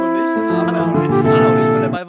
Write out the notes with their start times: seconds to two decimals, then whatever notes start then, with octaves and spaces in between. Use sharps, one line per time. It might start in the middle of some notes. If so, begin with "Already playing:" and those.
Already playing: C4 E4
0.36 A3
0.50 F3
0.65 F3
0.80 E3
0.94 D3 F4
1.09 A#2 G4
1.24 C3 A4
1.39 A#2